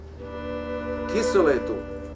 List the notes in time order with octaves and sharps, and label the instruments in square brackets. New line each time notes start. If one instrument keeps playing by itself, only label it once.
[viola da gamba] A#2 D4 [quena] B4